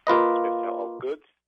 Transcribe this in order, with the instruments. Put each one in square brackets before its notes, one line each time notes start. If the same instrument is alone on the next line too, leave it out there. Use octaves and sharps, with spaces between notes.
[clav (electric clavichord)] A#3 F4 B4 D#5